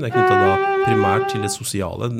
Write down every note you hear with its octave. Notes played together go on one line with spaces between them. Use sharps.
F#4
G4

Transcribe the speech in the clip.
Det er knytta primært til det sosiale.